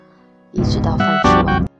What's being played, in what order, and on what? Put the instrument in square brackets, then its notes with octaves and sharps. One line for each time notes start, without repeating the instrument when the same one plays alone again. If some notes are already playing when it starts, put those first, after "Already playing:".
[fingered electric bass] G1 C#2 [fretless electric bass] G#2 B2
[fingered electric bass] G3 [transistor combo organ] E5 F#5
[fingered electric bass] B1 F#2 G3 [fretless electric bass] F3 B3 [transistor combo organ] D4 F#4 G4
[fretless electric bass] F#1 F2 [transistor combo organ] F#4 G5